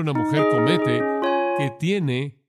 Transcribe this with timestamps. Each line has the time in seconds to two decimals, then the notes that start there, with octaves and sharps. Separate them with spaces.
0.15 D#4
0.37 G#4 D#5
0.58 D#4
0.79 G#4 D#5
1.00 C#4
1.22 F4 C#5 G#5